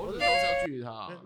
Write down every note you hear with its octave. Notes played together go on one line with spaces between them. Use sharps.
D5 F5
B4
C#5
C#5